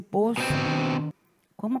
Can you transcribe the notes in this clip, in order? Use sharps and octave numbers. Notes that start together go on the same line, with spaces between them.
B2 C4
G#2 D3
D#3 D4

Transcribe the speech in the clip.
poço? Como